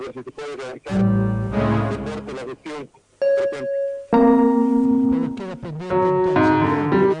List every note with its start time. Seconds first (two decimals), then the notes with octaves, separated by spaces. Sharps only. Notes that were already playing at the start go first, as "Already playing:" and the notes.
0.89 A1 G3
1.51 C2 A2 C#3 G#3
3.22 C#5
4.13 A#3 C4 A#5
5.90 F#3
6.36 G#2
6.62 D3
6.92 G3